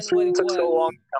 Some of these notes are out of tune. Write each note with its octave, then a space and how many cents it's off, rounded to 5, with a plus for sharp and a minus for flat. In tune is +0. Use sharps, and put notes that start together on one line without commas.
F4 +45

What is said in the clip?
than what it was. So long to